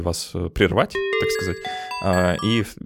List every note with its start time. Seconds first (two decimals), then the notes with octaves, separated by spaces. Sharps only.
0.95 G4
1.13 A4
1.35 G#6
1.65 F#5
1.91 B5
2.13 G#6
2.39 D6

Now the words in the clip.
вас прервать, так сказать. И